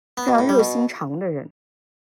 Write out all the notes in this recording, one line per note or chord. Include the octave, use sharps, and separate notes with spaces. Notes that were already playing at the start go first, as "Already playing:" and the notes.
B3
B2
A2
G3
B2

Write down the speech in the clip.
非常热心肠的人。